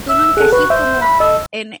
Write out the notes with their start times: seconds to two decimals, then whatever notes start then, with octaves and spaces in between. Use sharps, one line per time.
0.09 E5
0.37 G#4 A4 F#5
0.52 F#4 B4
0.70 C5 E5
1.01 B5
1.20 A4 D#5